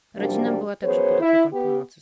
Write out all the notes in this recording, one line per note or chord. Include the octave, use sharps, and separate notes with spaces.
F#2 C3 F3 G3 A#3 D4
F#2 B3 G#4 C5 C#5
E4
B3 G4